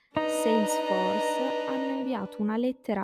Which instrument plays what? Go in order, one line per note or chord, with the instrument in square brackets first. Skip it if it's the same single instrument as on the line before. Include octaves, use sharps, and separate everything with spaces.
[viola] D4 B4 [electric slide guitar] D#4 [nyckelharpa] D#5 A#5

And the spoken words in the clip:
Salesforce, hanno inviato una lettera